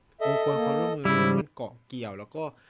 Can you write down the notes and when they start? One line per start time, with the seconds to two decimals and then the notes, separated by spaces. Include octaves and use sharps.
0.21 A4 D#5 E5
0.54 A#3
1.05 G#2 C#3 G3 E4